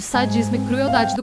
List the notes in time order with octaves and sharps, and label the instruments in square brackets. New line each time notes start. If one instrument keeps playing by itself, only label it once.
[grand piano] G#2 G#5
C4
F5
G5